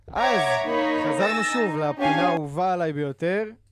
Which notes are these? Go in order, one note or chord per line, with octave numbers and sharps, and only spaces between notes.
C#5 E5 F#5 A#5 D6 G#6
A#3 D#4 A#4 C#5 B5
G#5 E6 A6 A#6
D#4
C#4 D4 G4 C#5 F5 G#5